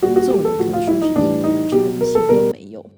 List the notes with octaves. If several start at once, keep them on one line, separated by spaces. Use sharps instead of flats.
A#2 G3 F#4
F#4
G4
A4
A2 F3 F#4
F4
E4
D#4
A2 E3 G3 D4
D#4
B2 F#3 G4
A#4
A4
B2 G3 A#4